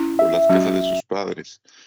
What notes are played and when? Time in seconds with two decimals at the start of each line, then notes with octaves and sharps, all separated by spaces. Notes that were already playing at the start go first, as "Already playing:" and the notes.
Already playing: C#4 E4
0.19 E5
0.49 F#3 C#4 F#4